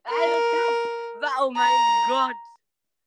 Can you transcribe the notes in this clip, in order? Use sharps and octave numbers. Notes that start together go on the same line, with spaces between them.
A#4
A#5